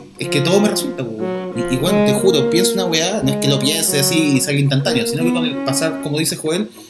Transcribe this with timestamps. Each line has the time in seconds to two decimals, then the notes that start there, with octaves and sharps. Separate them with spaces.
0.21 F3
1.20 F#3
1.54 F3
1.86 G#3
2.20 A#3
3.20 G#3
3.85 F#3
4.85 A#3
5.18 B3
5.51 C#4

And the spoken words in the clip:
es que todo me resulta, pues, weón. y, y bueno, te juro, pienso una weá, no es que lo piense así y salga instantáneo, sino que con el pasar, como dice Joel,